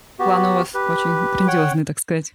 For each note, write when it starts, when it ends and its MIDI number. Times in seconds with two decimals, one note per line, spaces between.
0.19 0.62 59
0.19 0.62 66
0.19 0.62 67
0.74 1.47 67
0.74 1.47 71
1.47 1.73 73
1.47 1.73 78
1.47 1.73 79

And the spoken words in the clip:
Планы у вас очень грандиозные, так сказать.